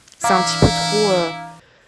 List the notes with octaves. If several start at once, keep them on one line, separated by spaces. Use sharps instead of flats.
E3 D4 E4 F5 A#5 D6